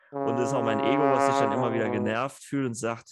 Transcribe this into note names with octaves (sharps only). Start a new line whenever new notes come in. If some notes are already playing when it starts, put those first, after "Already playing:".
C#3
C3
B2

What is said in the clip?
und das ist auch mein Ego, was sich dann immer wieder genervt fühlt und sagt,